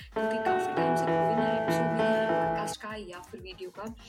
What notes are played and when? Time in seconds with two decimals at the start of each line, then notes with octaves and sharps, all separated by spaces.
0.16 A3
0.46 F#4
0.77 E3
1.07 E3
1.37 A3
1.68 E3
1.99 A3
2.29 E3